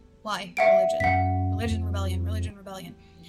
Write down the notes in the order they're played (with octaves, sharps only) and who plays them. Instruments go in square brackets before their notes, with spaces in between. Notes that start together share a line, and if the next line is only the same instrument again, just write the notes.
[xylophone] E5 F#5 D7
[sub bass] F#2 [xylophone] F#5 B6
[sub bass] F2